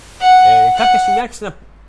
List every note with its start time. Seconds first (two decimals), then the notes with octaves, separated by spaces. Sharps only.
0.21 F#5
0.75 F#5